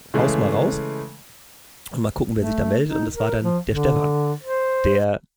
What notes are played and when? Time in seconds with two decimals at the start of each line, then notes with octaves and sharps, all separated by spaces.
0.14 C#3 E3 G#3 A3
2.35 A3
2.88 D#4
3.13 A#4
3.41 F3
3.68 D3
4.43 C5